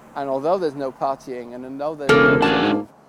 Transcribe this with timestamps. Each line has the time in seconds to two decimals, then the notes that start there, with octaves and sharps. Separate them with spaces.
2.09 E1 C#3 A#3 A4
2.42 A1 D4 F#4 G#4 A5
2.62 G#2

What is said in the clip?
and although there's no partying, and although there's no sort of